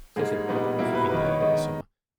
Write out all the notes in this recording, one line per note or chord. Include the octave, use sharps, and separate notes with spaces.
G#2 G3 A#3 D#4 G#4
A#2 G3 B3 D#4
B2 G3 A#3 E4
B4
D#3 A#3 D#4 B4
C#5
D#3 G#3 B3 D#5